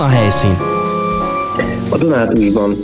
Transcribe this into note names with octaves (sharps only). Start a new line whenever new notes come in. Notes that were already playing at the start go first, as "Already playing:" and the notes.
D2 C#4 F4 D5
E3 F3 G#3 D6
C#4 E4 F#4
F#2 A#2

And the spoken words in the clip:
a helyszín? A Donátújban